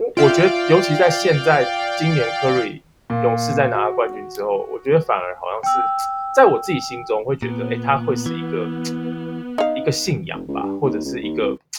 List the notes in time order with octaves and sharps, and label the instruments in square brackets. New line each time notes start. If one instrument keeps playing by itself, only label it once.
[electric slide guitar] F4 E5 [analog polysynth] D5 F5 G5
[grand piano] A#2
F#4
[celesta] G5 E6
[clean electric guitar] A#2 [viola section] B3
[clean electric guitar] E3
[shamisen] D#4 F5
[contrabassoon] F1
C#2
G2
D#2
C#2
D#2
C2